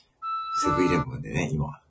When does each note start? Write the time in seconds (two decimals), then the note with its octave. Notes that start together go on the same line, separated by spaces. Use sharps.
0.22 E6
0.63 D4